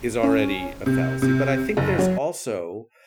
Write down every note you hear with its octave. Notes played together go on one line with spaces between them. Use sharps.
C#4
C3
C3
F#1
F#3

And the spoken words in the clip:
is already a fallacy. But I think there's also